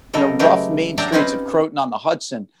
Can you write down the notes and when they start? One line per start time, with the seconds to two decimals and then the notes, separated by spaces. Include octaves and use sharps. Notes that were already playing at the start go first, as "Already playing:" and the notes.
0.13 C#3 F#3 G3 A4 A#4 D#5
0.39 F#3 G#3 A3 G4 A#4 B4
0.98 F#3 D4 D5 E5 G5 A#5
1.12 C4 C#4 D#4 F4 G4 B4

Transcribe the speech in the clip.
in the rough main streets of Croton on the Hudson.